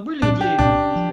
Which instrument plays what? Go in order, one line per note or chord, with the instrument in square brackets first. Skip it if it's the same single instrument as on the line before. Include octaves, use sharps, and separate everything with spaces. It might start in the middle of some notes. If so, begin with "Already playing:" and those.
[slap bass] C2 A#2 G3 C4 [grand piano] D4
[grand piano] G4
[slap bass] C2 A#2 G3 C4 [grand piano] D4
[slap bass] F3